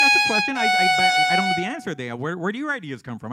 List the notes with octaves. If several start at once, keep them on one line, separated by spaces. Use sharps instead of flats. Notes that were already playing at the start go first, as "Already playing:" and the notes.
Already playing: G#5
F#5